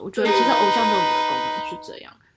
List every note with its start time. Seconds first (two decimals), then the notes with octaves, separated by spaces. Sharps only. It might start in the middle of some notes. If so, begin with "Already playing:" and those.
0.25 D#4 B4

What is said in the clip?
我觉得其实偶像对我们的功能是这样，